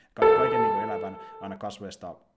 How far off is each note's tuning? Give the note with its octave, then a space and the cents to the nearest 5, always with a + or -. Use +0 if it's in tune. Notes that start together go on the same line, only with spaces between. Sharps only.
A4 +10